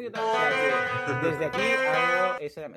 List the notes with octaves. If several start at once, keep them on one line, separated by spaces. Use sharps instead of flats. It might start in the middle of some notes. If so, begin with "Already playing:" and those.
A3
B3
C4
B3
B3
B3
C4
B3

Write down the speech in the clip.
yo o sea que desde aquí hago ese...